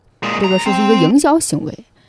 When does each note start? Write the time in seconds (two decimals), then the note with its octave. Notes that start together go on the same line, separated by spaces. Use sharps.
0.23 A#2 G#3
0.44 A#5
0.66 C4